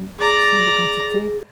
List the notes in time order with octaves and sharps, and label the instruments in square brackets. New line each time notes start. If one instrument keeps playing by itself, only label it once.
[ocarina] G#4 [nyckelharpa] D5 A#5